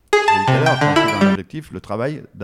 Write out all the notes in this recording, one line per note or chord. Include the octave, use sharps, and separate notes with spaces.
G#4
A5
C3
G5
D3
E4
D7
G3